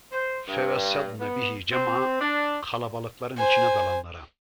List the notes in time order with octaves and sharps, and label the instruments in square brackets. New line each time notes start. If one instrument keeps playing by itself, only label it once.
[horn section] C5
G2
B3
C4
D4
[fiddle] C5 G#5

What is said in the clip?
fevesadne bihi cem'a kalabalıkların içine dalanlara